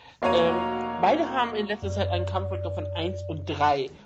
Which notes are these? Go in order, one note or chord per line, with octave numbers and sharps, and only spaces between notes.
F1 A#3 F#4 C#5 A#5 D#7
F#2 D5